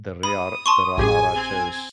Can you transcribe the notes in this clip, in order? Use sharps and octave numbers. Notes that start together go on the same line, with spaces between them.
B5 D#6
A5 C6 C#6
A1 G4 G#4 G#5
C4 G#6